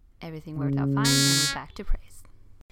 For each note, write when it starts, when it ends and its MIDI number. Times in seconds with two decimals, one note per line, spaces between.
0.57 1.47 49
1.05 1.53 61